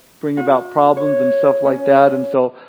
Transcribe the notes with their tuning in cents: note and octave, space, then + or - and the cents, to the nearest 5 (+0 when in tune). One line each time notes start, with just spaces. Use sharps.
F#4 -45
C#5 -5
C#4 +10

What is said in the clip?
bring about problems and stuff like that. And so,